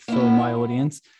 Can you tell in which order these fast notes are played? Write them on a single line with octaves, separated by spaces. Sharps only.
A#3 E4 C#4 B3